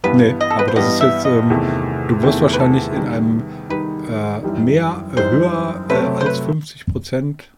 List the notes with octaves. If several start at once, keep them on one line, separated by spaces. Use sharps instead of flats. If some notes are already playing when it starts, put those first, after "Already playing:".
G2 E3 G3 B3 B4
D#5
A4
B4
C5
G2 E3 G3 B3 D#5
E5
D#5
E2 C3 D#3 A3 E4
E2 C3 D#3 A3 E4 C5
B4
A4
D#3 G3 D#4
D#3 G3 D#4 B4
F#2 E3 G3 D#4
F#2 E3 G3 D#4 C5
C3 F#3 A3 C4 B4
C5
B4